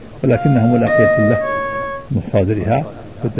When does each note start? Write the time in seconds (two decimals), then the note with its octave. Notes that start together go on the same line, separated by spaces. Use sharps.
0.33 F5
0.88 D#5
1.42 C#5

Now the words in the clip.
ولكنها ملاقية له مصادرها